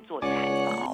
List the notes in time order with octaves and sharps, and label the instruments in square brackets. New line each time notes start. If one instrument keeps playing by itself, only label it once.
[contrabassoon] C#2 [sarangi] C#5 [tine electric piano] D5 G#5 D6 [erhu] F#5